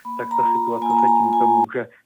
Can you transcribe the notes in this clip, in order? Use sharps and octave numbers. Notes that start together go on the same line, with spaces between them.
A#3 B5
A#5
F4
A#5
A#3 G#5
A#5
G#5
A#5
G#5
F4 A#5
G#5